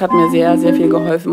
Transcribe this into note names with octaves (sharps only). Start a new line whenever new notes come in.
A#3 C6
C4
C4 D#4
C4 D#4 C#5
D#4 G4
D#5